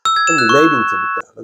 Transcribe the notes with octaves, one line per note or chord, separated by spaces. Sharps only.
E6
G#6
E7
F#6
C#6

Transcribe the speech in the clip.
om die lening te betalen.